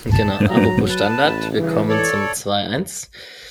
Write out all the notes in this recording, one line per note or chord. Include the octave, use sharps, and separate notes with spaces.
A5
F#3 A#5
B4 A5
A1
G2 C#3 E3
A4 C#5 D5